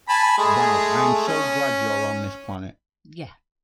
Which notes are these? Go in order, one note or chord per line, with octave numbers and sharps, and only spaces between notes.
G#5 A5 B5
G#3 A3 G#4
C#4